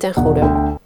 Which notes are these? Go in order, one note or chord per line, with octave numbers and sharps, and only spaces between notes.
E1 F#5
D2 D3 G5
G5